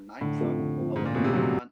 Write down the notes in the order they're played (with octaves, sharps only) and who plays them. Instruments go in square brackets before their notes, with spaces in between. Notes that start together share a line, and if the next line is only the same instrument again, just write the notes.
[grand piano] A2 [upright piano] D3
[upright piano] F3 A3 C4
D3
F3 A3 C4
[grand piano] G#2 [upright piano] D3
[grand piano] A#2
[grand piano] B2 [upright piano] F3 A3 C4
[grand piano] C3
[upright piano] D3 [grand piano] F#3